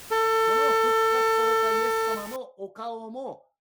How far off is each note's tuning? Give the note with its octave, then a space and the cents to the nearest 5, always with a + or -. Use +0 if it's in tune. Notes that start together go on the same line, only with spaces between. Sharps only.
A4 +25